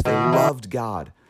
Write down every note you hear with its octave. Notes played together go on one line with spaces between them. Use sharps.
B2 D3
E3
B2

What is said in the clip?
They loved God